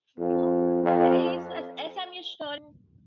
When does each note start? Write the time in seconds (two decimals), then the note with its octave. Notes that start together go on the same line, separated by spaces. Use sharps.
0.18 F2
0.83 F2